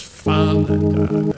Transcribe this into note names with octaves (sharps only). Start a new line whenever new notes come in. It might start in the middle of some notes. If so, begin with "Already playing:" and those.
F#2 D#3 G#3 D#4 G#4
F#2 D#3 G#3 D#4 G#4
D#3 G#3 D#4 G#4